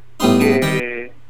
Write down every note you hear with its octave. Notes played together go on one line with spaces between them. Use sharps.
A2 G3 B3 D#4 C6
A5
D#3 G3 G5